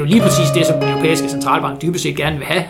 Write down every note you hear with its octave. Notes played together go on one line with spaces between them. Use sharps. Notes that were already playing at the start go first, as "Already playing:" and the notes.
C#3 D5 D#5
G#4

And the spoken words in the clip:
jo lige præcis det, som den europæiske centralbank dybest set gerne vil have.